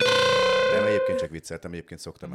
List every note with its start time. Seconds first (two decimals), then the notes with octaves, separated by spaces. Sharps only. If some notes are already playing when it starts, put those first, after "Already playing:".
0.01 B4 C5